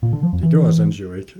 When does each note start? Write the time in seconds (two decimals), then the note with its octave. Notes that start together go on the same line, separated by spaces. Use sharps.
0.03 A#2
0.13 D3
0.23 F3
0.33 F2
0.43 E3